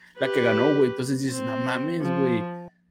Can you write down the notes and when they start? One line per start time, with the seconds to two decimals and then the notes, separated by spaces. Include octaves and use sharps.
0.18 G4 B4
1.32 C4
2.02 F3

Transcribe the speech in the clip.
la que ganó, güey. Entonces dices, no mames, güey.